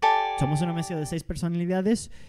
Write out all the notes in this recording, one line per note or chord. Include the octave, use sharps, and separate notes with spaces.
G4 A4 D5 G#5